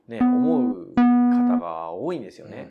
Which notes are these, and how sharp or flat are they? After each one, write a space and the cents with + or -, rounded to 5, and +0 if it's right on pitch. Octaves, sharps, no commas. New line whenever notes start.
B3 +20
B3 -20